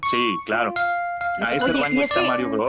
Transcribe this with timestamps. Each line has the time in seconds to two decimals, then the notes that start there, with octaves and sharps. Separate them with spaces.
0.03 C#6
0.53 F4
0.76 F5
1.21 F5
1.42 F5
1.61 F#6
1.83 C7
2.11 D5
2.40 C#4